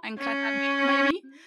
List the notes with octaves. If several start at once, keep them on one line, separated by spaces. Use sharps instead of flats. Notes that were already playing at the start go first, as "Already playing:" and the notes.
C#4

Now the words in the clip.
Ein kleiner Nerd, maybe.